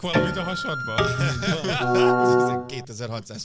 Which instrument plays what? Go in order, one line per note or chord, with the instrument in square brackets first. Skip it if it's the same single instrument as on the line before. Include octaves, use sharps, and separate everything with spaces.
[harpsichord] D2 G5 A5 [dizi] F6
[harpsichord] G4 G#4 D#5
[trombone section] B2 F#4 [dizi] F6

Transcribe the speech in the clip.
valamit a hasadba? 2600